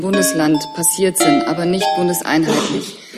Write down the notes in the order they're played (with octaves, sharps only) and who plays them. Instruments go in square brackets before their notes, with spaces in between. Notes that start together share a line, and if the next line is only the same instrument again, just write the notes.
[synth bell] C#4 G#4 D#5
A5
E4 F4 D5 F5 F#5
G#4 D#5 G5 A5